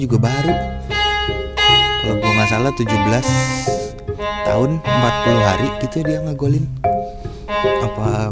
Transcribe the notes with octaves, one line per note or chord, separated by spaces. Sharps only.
G#4
G#4
G#4
F4
D4
C4
G#3
G#3
G#3